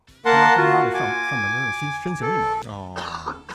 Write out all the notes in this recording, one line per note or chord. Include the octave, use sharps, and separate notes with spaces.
A#3 A#4 F#5 A5 C6
F4 F#4
G#5 D6
A4